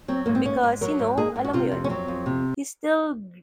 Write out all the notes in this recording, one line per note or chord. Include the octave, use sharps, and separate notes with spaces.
F#3 C4
G#2 A#3
C4
A#3 C#4
G#2
F#3 A#4
G#2
A#3 G#4
G#2
F#4
C3 F4
F2
C#4
F#3 C4
F2
C3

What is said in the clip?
Because, you know, alam mo yun, he still